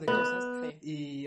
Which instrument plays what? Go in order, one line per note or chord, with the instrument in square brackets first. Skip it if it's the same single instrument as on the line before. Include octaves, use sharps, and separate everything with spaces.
[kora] B3